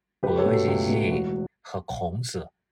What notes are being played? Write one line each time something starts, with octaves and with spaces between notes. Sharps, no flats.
C#2 G4 B4
A4 C#5
B2 A3
F#4 A4
C#2 G4
B2 A3
E1 F#4